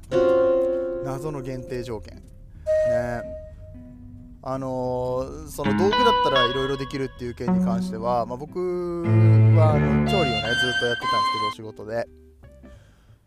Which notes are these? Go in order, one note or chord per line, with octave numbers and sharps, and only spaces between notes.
C4 C#4 F4 F#4
D#5
G#2
B4
C#5
F#3
A2
D2
F5
G6
C6